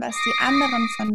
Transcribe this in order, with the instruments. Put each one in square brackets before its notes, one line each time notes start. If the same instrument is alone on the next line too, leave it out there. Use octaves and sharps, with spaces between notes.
[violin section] D6 D#6 A#6 C7 D7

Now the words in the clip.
was die anderen von